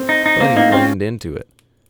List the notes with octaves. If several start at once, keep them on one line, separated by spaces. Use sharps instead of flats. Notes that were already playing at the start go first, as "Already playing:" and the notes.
Already playing: C4
D#4
D#4
A#3 C4
A#3 C4 D#4
C4 C#4 F4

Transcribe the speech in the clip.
but he leaned into it.